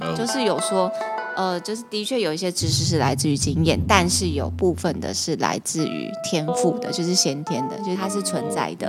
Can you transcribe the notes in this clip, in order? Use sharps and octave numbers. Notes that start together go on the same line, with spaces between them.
C4
A3
E5
A4
B4
G2 A#2 C#3
G1 F2 E3
F2 D3 G3 B3
E5
B3
F5
A4
D#5
A#3